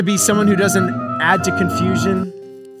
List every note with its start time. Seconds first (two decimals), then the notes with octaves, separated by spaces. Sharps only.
0.08 E5
0.16 G2 D#5
0.31 G#2 E5
0.47 A2 F5
0.62 A#2 F5
0.77 B2 E5
0.98 D#5
1.08 E5
1.27 E5
1.39 F#2 F5
1.55 A2
1.70 A#2 E5
1.85 A2 F5
2.00 A#2 E5